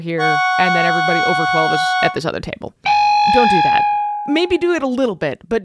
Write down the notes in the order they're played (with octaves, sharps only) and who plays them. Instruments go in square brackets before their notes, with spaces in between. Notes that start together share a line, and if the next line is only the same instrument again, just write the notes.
[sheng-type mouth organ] F#5 C#6
[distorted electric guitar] G5 G#5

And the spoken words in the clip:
here and then everybody over 12 is at this other table. Don't do that. Maybe do it a little bit, but